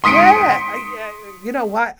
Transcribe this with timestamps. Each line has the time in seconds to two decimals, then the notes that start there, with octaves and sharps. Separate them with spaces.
0.04 C6 D#6 B6 C#7 D7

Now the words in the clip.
Give Yeah. I, uh, you know why?